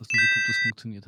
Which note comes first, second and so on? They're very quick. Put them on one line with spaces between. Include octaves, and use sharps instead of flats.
E7 B6 G6